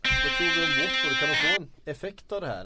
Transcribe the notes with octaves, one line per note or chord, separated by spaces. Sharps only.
C4
D#4
D4